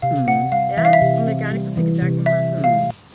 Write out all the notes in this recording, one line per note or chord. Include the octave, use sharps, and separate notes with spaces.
C3 F5
C4 F#5
G3 F5
E3 E5
F5
E5
C3
C4
G3
E3
C3
C4 E5
G3
F5